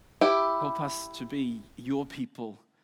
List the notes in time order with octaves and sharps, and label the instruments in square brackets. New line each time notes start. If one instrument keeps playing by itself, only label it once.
[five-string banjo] E4 G4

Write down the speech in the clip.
Help us to be your people